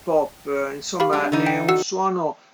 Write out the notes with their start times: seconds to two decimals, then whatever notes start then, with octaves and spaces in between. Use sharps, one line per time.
1.00 G4 F5 B5
1.13 F#3 G#3 D4
1.32 D3 E3 D#4
1.46 G5
1.68 F#4 F#5 E6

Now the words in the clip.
pop, insomma è un suono